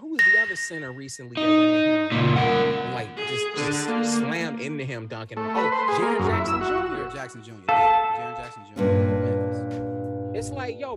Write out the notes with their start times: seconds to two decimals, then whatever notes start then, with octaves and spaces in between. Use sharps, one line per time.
0.19 A#6
1.37 D#4
2.12 C#2 A#2
2.36 A#4 F#5
3.17 G#4
3.57 D3
3.89 A#3
5.37 A3
5.58 B4
5.72 C5
5.88 G#4
6.02 A#3
6.19 F#2
6.32 E4
6.48 E6
6.61 F#4
7.69 A4 F5 A5
8.76 G2 A#2 C#4